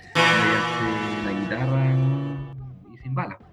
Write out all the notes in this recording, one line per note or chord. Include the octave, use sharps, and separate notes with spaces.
A#2 E3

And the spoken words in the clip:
mediante la guitarra y sin balas.